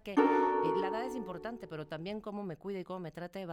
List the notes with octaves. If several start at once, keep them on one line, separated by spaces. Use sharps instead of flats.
D4 F#4 A4 A#4